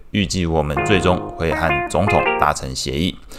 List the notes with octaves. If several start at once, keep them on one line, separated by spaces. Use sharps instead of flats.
G#1 G#2 D#3 F4
D#4
F4
F4 G#4
C5
F3 A#3 G4 A#4